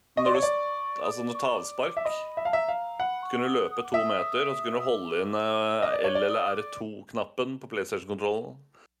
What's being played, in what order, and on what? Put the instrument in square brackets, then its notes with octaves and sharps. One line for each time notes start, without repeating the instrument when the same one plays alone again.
[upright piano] D#5 [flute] C#6
[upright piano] D5 [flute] C6
[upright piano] C#5 [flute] C#6
[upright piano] D5
[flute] D#6
D6
C#6
D6
D6
[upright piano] E5
[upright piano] D#5 [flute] B5
[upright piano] E5
[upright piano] F5 [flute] A5
[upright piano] E5 [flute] A#5
[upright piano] F5
[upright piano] F#5 [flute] B5
[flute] C#6
D#6
D#6
D6
[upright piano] E5 [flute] D#6
[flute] D#6
D6
[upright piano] D#5 [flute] D6
[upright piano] D5
[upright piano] C#5 [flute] D6
[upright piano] D5
[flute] D#6
D6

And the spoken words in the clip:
Når du Altså, når tavspark Så kunne du løpe to meter, og så kunne du holde inn eh, L- eller R2-knappen på PlayStation-kontrollen